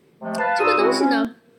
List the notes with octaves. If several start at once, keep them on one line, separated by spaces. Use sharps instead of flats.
C3 F3 G#3 A3
B4 F5 A5
A#2 D#4 F#4 C6 D#6 E6
C#3 G#3 C4 E4 F#4
C#4